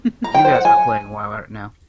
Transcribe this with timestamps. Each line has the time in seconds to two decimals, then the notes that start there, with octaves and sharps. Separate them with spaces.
0.24 A#5
0.34 G5
0.45 C5
0.55 F#5
0.65 G#5